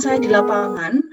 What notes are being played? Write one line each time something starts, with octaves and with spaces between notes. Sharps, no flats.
G#4
A#4
B3
B4
G#4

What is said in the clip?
saya di lapangan